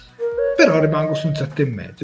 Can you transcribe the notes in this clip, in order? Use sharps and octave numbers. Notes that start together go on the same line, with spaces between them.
A#4
C#5
C#5
D#5